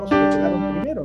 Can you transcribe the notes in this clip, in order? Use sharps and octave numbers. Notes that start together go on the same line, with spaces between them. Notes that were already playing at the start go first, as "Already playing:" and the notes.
Already playing: G3
D4 G4